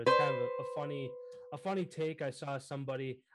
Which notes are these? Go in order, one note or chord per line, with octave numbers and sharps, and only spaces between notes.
B4 C5